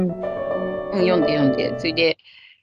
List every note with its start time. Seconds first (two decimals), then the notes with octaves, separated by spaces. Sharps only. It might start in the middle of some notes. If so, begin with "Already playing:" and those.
0.09 F#3 E5
0.23 D5
0.37 C#5
0.51 F#3 D5
0.99 A3 D5
1.11 E5
1.22 D5
1.44 B2